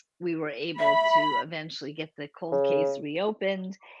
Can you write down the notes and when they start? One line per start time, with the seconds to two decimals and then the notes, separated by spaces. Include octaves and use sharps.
0.79 E5 B5
2.52 C#3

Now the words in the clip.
we were able to eventually get the cold case reopened,